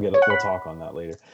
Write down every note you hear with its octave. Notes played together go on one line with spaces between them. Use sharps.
C#5
F#5
B5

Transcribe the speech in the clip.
get. We'll talk on that later.